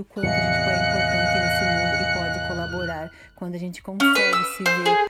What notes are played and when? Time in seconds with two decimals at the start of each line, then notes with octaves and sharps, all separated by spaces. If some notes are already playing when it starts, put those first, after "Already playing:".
0.23 E2 A2 C3 D#5 F5 G#5 F#6 C#7
4.00 C#4
4.15 B4
4.33 E6
4.66 C5
4.86 G#4